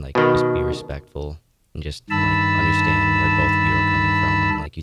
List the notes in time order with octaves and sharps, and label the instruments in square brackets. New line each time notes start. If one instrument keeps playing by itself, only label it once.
[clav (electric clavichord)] B2 D#3
[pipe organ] G2 D#3 A5 B5 E6